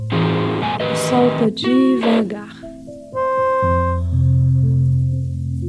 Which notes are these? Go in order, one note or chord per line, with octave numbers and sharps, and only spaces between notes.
C4 D#4 F4 F#4 G#4 C5
G2 B2 B3 G#5
D#3 G4 B4 D#5
F#4
D4 F#4 G#4 B4 C#5 D#5
C5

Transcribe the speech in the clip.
e solta devagar.